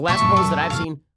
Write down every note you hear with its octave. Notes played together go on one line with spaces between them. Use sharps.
A#2 E3 E5 A5 C#6
F#2
A4
D#2 A#2 F5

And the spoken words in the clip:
last polls that I've seen